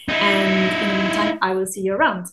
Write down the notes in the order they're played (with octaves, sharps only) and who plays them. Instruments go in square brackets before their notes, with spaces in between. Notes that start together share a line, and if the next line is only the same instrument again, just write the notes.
[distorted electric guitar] D#4 E4